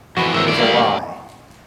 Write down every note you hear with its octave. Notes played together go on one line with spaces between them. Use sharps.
F2 E3 F#4 B4
G#1 E3 A#4 C#5 E5
D2 D5
G3 A#3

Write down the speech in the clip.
was a lie.